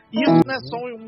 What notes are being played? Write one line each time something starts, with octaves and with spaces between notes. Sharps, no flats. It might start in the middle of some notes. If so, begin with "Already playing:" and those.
D#4
B2 E3 E4